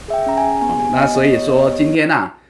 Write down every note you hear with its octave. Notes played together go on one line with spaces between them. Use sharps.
G#4 E5
G5
C#4 A#5
G#5
G#4
B3 G#5
G4 G#5
B3 D#5
G4 D#5
D#5
B3 C#5
G4
D#5
B3 C#5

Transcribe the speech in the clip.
哦，那所以说今天呐，